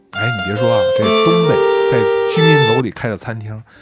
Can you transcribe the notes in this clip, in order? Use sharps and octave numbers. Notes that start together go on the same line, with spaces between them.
F5
C5
A3 D6
G4 A#4
A4 A5